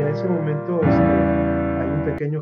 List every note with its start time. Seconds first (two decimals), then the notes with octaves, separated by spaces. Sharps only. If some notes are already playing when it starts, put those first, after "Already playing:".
Already playing: A#2 G3 A#3
0.82 E2 C#3 E3 G3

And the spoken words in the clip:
en ese momento este, hay un pequeño